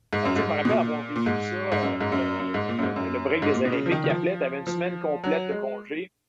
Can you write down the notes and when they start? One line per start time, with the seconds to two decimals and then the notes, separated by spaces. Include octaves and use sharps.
0.13 G#2
0.25 F#2
0.36 G#2
0.65 B2
0.70 A#2
1.16 A#2
1.26 G#2
1.72 G#2
1.83 F#2
2.01 G#2
2.12 F#2
2.40 F#2
2.54 G#2
2.69 A#2
2.79 F#2
2.83 G#2
2.96 F#2
3.42 G#2
3.54 A#2
3.65 B2
3.72 C#3
3.86 F3
3.92 D#3
4.04 D#3
4.10 F3
4.67 F3
5.24 F#3
5.51 G#3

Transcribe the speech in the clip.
tu sais, je me rappelle avoir vécu ça euh, pour le break des Olympiques qui appelait, tu avais une semaine complète de congé.